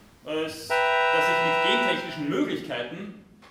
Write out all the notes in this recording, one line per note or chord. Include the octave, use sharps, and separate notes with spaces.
B4 E5 G5 A#5